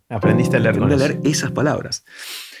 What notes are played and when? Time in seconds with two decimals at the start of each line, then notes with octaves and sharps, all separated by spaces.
0.23 C3 E3 F#3 D4 F#4 C5